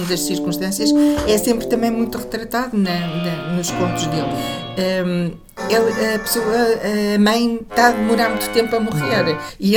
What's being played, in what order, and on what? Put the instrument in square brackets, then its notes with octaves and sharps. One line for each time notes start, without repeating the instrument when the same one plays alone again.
[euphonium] D3
D4
F3
C3
B2
[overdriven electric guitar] F4 D#5
[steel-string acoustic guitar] E2 A#2 D4
[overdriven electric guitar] C#3 C4
C#5
[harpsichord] A2 F#3 G3 C4 D4
C#5 D5 F5
A#3 D4 F4
E2 D#3 F#3
[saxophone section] G#2
[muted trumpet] F#5
[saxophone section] D4 F4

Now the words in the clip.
das circunstâncias é sempre também muito retratado na, na nos contos dele. Um, ele, a pessoa, a mãe está a demorar muito tempo a morrer e